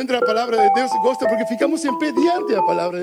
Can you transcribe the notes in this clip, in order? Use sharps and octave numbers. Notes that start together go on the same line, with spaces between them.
B4
G5
C#6
A5
E5
E4
B5
F4
G#4
A5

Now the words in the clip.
entra a palavra de Deus, gosta porque ficamos em pé diante da palavra